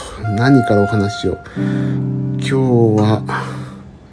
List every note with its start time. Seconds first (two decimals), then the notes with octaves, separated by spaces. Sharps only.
0.24 F5
1.56 F2 C3 G3 D4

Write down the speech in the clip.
何からお話を。今日は、